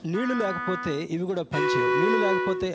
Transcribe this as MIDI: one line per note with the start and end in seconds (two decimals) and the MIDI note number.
0.15 1.04 59
1.54 2.63 66
1.54 2.55 71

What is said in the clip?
నీళ్ళు లేకపోతే ఇవి కూడా పనిచేయవు. నీళ్ళు లేకపోతే